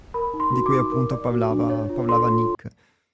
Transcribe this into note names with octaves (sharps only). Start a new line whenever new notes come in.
A#4 B5
D#4
C6
F#4
D6
D#4
A#4
D5
F#4
D4
C#5
F4
A4 C6
F4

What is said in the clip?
di cui appunto parlava, parlava Nick.